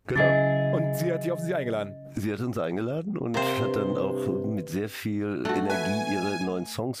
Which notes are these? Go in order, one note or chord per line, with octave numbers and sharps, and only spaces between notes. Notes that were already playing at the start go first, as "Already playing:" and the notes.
C#3 F#3 E4 G#4 D#5 A6
C3 A#3 C5
G2
A3 D4 F#4
B4 E5 G#5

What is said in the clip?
Genau. Und sie hat auf sie eingeladen. Sie hat uns eingeladen und hat dann auch mit sehr viel Energie ihre neuen Songs